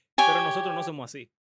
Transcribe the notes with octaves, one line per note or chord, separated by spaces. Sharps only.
G4 C#5 G#5